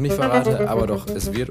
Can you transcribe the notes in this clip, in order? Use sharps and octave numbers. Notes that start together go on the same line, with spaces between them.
G3
C4
B3
A3
G#3
G3
G3
G#3
G3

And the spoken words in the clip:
nicht verrate, aber doch, es wird